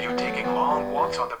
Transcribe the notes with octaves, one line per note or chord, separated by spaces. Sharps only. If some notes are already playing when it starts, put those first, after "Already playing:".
Already playing: E2
B3
F#3
A3
E3 B3
G2
E2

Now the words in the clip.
you taking long walks on the